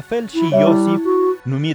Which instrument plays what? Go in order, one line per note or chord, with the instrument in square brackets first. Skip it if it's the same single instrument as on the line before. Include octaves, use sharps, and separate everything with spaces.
[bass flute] E4
[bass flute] G3 [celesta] C#5 E5
[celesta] E4
[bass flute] F#4